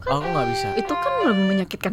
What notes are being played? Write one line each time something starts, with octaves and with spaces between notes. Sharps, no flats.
G4
F4
D5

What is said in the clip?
kan. Aku nggak bisa Itu kan lebih menyakitkan